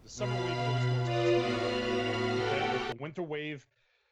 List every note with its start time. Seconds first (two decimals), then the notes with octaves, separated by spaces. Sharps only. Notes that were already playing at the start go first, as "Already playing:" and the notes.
0.15 B2 F5 B5
1.02 F4 B4 D5 F5 D#6
1.34 A2 B3 F#4 F5 B5 F6
2.36 F#4 G4 A4 F#5 G5